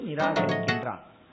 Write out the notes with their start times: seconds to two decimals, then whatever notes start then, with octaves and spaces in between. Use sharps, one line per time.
0.19 G3 C4 D4 D#4
0.36 A2 D3 F3 F#3 G#3 A3
0.49 C#5 D#5
0.68 F#4 G#4 A4 D#5 E5 F#5